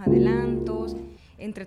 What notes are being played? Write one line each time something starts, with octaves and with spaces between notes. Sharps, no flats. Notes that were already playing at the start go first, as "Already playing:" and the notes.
C#2 A#3 F#4